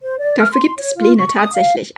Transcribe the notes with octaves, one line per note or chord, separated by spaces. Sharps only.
C5
D5
F6
C6
C#5
F4
C#6
D#6
F5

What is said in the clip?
Dafür gibt es Pläne tatsächlich.